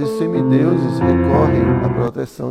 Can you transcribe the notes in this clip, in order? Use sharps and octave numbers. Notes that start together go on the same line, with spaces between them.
A3
C3
E3
F2
C2
B2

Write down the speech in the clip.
Os semideuses recorrem à proteção